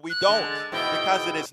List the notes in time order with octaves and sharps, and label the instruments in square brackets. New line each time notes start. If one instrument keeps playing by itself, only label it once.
[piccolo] F#6
[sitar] D3 G#3
[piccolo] A6
[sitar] G#2 B2 E4 [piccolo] G5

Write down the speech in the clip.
We don't, because it is